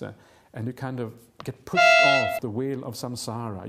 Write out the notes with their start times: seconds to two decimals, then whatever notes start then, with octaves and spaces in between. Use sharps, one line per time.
1.77 E5 F5